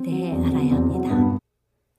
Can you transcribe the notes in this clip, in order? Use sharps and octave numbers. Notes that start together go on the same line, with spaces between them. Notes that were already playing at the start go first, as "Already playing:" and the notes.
Already playing: C4
F#3
E2 C4
C4
C3 F#3
B3
E2 C4
C3 F#3
G2 B3